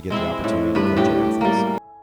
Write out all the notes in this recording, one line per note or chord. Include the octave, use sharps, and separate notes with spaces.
G#3 C4 E4
A2
G2 B4
A2 G4
G3 A#3